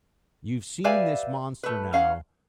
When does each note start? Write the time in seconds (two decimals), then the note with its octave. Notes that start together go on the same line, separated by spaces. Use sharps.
0.84 G4 B4 D5 E5 F5 G#5
1.63 A3 B4
1.93 C#4 F5 F#5